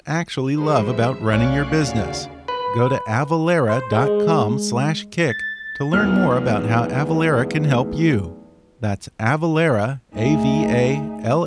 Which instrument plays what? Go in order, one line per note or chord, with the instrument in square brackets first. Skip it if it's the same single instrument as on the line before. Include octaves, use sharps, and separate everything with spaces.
[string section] F3 G#3 B4 C5
E5
B1 A3 C#4 D5 F5 F#6
D#2 C#3 F#4 D5 F5
[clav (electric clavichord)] B4
[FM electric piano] C5
G#3
[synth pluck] A6
[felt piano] B1 [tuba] E2 [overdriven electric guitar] A3 D#4 [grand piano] F6
[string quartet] D2 D#4 G#4 E5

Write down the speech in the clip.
actually love about running your business. Go to avalara.com/kick to learn more about how Avalara can help you. That's Avalara, A V A L